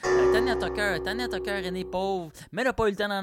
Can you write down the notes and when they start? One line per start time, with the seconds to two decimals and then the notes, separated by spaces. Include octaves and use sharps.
0.04 B1 F#2 F#3 B4 C#5 D5